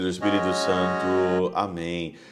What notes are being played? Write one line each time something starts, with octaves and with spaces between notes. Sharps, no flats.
G#3 C#4 F#4 C#5 D#5